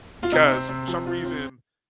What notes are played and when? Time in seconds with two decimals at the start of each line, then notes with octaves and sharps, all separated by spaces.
0.23 F4
0.32 C3 D#4
0.51 C4
0.69 C3
0.88 F3
1.06 C3 F4
1.25 C4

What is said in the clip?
because for some reason